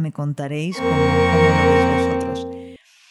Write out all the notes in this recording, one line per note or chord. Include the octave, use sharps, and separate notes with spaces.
F2 A#3 C4 A#4 C#6